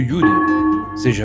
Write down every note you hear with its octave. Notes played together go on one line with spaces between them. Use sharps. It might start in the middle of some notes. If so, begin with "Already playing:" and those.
D#4 C#6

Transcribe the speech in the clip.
Yuri. Seja